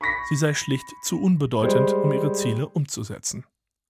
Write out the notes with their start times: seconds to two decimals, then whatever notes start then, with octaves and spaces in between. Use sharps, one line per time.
0.01 B5 C#6 A#6 B6
1.62 G3 G#3 C5